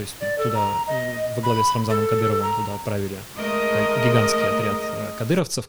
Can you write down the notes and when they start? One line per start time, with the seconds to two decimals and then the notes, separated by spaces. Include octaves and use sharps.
0.21 D5
0.39 A4
0.55 A#5
0.87 D#5
1.43 B5
1.90 A4
2.43 A#5
3.37 G#3 A3 A#4 D#5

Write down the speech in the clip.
есть туда, во главе с Рамзаном Кадыровым туда отправили гигантский отряд э, кадыровцев,